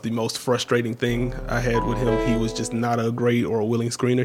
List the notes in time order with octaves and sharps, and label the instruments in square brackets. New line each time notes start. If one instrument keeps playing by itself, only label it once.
[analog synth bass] D1 [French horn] C3
[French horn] G#2 [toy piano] D#4 B5
[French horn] E4 [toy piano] A4 C#5 G#5
[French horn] B3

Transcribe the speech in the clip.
the most frustrating thing I had with him. He was just not a great or a willing screener.